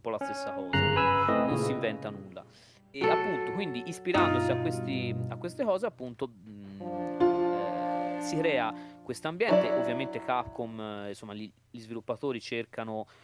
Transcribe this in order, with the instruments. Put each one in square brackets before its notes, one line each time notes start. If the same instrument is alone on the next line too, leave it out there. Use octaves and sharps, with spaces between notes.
[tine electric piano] C#4
G1 F#2 C#3 A#5 F#6 C7
B4 G#5 B5 E6
A3 C4 E4 B4 D#5
A#2 C#3
[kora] F#3 A4
[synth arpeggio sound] G2 B2 [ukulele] D#4 F4
[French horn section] F3 D4
[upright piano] F4
[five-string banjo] F#3 E4 D5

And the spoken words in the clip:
po' la stessa cosa, vedi, non si inventa nulla. E appunto, quindi ispirandosi a, questi, a queste cose, appunto. Mh, eh, si crea questo ambiente. Ovviamente Capcom, eh, insomma, gli, gli sviluppatori cercano